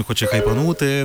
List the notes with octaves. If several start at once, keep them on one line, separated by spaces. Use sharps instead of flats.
C5
D#5
G#4
A4